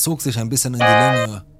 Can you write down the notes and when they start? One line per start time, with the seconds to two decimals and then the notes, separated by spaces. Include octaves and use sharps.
0.81 C5 D5 D#5 F#5 G#5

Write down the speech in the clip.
zog sich ein bisschen in die Länge.